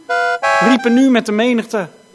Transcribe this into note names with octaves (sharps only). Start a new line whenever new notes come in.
B4 F5
C#5 E5 G5 G#5
G5